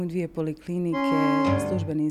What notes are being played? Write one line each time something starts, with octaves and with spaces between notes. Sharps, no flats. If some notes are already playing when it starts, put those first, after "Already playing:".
C#4 C6
D2 G2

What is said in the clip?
u dvije poliklinike, službeni